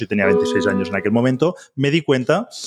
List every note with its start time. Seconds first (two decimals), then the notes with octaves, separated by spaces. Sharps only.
0.23 B3 G#4
1.14 A4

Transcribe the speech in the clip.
y tenía 26 años en aquel momento, me di cuenta